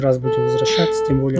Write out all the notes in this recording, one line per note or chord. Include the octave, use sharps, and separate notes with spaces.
A4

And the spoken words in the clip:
раз будем возвращаться, тем более